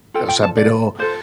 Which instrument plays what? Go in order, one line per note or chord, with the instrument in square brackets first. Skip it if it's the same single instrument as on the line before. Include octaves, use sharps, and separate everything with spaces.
[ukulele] F4 A4 G5
G5
A5
D5
F4 A4 C5